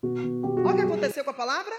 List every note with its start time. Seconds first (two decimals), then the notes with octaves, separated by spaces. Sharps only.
0.03 B2 F#4
0.24 B2
0.43 B2 G4
0.57 F#4
0.64 F#3
0.71 G4
0.84 G3 G#4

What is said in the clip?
Olha o que aconteceu com a palavra.